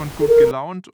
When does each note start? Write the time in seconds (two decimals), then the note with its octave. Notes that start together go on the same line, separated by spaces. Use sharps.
0.21 A4
0.28 A#4